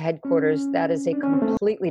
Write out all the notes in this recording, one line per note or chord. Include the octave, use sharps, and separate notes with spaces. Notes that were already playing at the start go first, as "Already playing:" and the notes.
C#4
D4
C#4
C4
A3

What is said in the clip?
headquarters, that is a completely